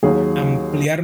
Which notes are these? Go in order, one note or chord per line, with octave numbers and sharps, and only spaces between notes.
D#2 D#3 F#3 G#4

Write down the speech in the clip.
a ampliar